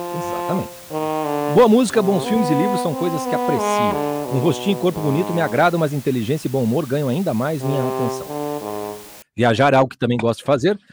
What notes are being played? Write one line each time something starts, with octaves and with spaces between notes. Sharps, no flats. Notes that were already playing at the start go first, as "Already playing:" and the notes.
Already playing: F3
D#3
D3
C3
B3
C4
B3
G#3
D3
B2
G#2
C3
D3
G#2